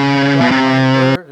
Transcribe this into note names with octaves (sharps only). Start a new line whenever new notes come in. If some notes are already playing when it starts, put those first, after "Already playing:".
Already playing: C#3
B2
C3